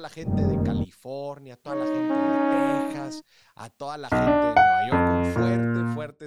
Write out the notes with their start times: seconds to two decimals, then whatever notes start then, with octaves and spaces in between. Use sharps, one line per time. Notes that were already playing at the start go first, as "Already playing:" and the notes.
0.23 F1 F#2 D#3 G3 A#3
1.70 D#4 C#5
2.10 C#4
4.12 B1
4.27 D4
4.56 F#5
4.92 F2
5.36 A#2